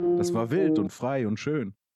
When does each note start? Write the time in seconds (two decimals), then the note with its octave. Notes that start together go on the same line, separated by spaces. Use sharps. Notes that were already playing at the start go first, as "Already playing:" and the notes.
Already playing: F3
0.56 D#3